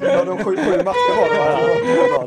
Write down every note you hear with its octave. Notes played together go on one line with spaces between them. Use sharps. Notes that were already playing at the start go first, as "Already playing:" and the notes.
Already playing: C#3 F#3 C#4 C#5
B4
A#4
A#4
B4